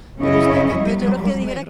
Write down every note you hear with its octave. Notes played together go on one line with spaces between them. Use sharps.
F#2 C#3 C#4 E4 C#5 D#5
F#3 G3